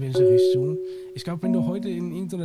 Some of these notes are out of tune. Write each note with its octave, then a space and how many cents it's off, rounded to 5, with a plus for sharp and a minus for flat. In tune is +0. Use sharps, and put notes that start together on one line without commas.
F#4 +0 C#5 +0
A#3 +20 C#5 +0 E5 -10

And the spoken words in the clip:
welche Richtung. Ich glaube, wenn du heute in irgendeine